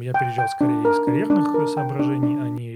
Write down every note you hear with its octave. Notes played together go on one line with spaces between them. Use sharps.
G5
G5
D4
A#4
D4
D4
A#4
G5
D4
D4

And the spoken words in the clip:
я переезжал скорее из карьерных соображений, а не